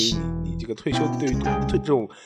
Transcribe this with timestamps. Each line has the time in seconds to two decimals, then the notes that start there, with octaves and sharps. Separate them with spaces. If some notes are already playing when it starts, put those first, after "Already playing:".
0.12 E1 E3
0.92 B2 C4 E4 G5
1.33 C2 C#3 G#3
1.46 G3 G#4 G5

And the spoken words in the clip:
你你这个退休对于退这种